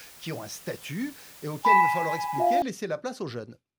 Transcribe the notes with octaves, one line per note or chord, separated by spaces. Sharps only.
G#5 B5 B6 E7
F4 E5 F5